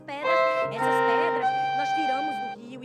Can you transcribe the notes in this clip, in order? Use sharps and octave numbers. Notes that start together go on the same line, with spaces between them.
C5 E5
C4 A#4
G5